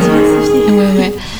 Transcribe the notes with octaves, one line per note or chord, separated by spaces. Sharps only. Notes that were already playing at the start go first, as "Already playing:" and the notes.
Already playing: D#3 G#3 C#4
G#4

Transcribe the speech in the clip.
diversifié. Ouais, ouais.